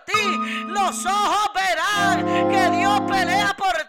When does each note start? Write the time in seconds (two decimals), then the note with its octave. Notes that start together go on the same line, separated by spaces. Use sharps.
0.14 A3 B3 D#6
1.94 G#2 F3 C4 F4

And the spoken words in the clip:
ti. Los ojos verán que Dios pelea por